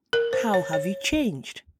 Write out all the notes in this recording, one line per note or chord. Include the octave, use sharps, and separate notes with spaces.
A#4
C5
C#5
C#5